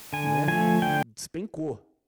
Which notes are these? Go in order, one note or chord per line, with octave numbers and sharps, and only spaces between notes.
D3 G#5
F3 A3 G#5
D3 G5